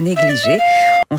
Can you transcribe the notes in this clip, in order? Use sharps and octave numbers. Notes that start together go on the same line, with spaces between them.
E5
D5
E5
F5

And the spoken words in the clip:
négliger. On